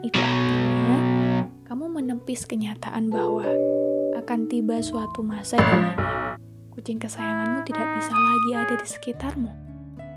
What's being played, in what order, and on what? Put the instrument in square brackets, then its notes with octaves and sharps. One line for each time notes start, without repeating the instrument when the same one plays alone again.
[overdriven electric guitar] B2 F#3
[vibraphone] F4 G#4 A4 B4 A5
D4 G4 B4 C#5 D#5
D#4
C6
[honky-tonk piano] A1
F3
B1
[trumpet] E4
D#4
D#6
G#4